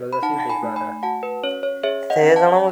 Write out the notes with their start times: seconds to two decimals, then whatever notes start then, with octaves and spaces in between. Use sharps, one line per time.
0.13 B5
0.22 D#4 F#5 A5
0.40 A5
0.50 G#5 B5
0.63 A3
0.76 G#5 B5
1.03 F#4 F#5 A5
1.23 B4
1.43 C#4 C#5
1.63 C#5
1.83 G#4 C#5 E5
2.10 D#5 F#5
2.23 C#4
2.36 F#5 A5